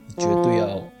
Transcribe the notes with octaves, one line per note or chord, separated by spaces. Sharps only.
F3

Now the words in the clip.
绝对要